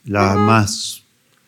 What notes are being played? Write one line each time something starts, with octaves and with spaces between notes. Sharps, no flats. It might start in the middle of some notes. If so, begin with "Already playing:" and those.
F#4
A3
G#4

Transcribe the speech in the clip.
La más,